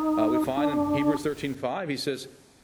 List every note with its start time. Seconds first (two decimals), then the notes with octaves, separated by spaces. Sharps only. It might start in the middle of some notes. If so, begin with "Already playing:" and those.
Already playing: D#4
0.57 D4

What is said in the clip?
Uh, we find in Hebrews 13:5, he says,